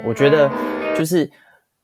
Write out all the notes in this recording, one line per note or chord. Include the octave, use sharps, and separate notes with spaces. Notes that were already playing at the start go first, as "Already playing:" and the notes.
Already playing: A3
G#3
D#2 B3
D#4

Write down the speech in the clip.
我觉得就是